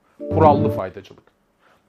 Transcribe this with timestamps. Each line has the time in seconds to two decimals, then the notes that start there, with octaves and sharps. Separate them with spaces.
0.19 A3 D4 F4 A4 D5
0.31 G2
0.43 A2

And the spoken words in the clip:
Kurallı faydacılık.